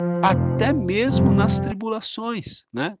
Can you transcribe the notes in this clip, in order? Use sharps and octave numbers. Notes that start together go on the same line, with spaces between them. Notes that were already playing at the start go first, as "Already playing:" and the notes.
Already playing: F3
F1 F2 C3
G1 F2 C3 G3